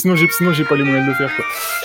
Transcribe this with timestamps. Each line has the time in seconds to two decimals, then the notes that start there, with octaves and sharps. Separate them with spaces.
0.14 C#6
0.27 A#4
0.42 F4
0.59 A#4
0.71 D#6
0.84 G4
0.96 G5
1.09 F5
1.26 D#4
1.40 D6
1.55 E5
1.68 F5